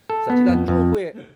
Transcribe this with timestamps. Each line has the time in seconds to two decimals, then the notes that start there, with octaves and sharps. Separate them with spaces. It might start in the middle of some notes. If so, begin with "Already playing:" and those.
0.10 A4
0.30 B3
0.48 F2
0.68 F2